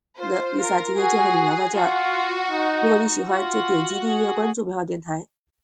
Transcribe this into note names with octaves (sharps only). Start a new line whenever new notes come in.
F4 C5
F4 A#4
F#4 G#4
F4 F#4
D#4
F4 F#4
G#4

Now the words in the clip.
那 Lisa 今天就和你聊到这儿。如果你喜欢，就点击订阅关注美好电台。